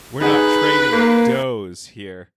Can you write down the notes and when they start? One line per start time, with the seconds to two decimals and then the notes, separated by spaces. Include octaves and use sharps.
0.21 D#4 G#4 B4 F#5
0.92 A#3